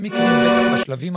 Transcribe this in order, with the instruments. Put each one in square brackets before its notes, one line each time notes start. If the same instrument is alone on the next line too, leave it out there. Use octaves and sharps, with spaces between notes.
[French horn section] G3 A#3 [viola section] F#4 B4 D5